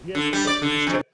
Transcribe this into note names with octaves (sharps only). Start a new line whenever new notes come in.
D3
G3
D5
D3
F2